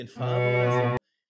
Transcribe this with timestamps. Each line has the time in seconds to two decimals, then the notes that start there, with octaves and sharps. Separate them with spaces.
0.20 B2